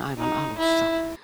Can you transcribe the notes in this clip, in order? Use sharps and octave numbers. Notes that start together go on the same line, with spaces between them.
D#4
E4